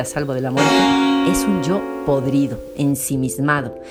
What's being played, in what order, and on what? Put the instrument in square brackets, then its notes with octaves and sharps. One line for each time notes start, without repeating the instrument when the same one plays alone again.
[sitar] A#3 C#4 F#4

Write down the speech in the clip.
a salvo de la muerte, es un yo podrido, ensimismado,